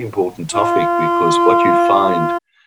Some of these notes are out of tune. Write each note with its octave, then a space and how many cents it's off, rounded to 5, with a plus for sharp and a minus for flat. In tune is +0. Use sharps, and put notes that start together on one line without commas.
F4 -20